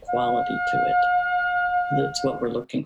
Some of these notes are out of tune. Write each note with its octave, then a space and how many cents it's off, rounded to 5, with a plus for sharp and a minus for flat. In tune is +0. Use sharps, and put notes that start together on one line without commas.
F5 +40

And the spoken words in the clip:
quality to it. That's what we're looking